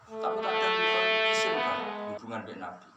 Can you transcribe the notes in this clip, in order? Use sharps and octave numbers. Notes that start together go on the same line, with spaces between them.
A3
A3
B3
G#3